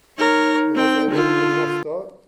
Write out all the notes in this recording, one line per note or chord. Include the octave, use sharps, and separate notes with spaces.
D#4 A#4 C#5
C4 G5
D3 F4